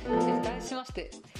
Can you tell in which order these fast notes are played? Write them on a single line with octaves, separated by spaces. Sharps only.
B3 A4 F3 A#4 A#3